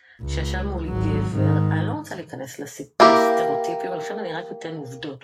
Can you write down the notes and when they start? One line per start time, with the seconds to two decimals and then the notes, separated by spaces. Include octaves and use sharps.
0.22 C#2
0.88 G#1 F#3
1.34 G#2 D#3
3.00 A#3 E4 G4 A#4